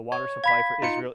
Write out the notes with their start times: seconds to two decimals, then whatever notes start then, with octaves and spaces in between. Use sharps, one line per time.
0.12 C#5
0.44 F5 B5 G#6 B6
0.82 D#4 F4 C#7